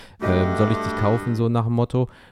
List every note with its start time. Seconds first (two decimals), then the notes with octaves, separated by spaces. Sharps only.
0.22 G2 A3 F#4 D#5 G5 D6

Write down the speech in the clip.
Ähm, soll ich dich kaufen, so nach dem Motto.